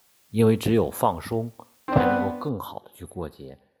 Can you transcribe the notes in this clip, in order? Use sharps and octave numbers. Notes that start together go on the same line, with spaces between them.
B3 C4 D4 B4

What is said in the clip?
因为只有放松，才能够更好的去过节。